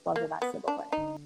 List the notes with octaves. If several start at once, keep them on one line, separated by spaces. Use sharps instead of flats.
A#3
B3
D4
D#4